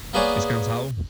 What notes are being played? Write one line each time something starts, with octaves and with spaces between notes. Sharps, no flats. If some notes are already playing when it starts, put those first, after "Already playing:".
A#3 B3 G#4 B4 C#5 D5